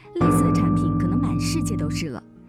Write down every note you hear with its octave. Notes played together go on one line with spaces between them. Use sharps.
A#1 G#2 E3 B3 D4 D6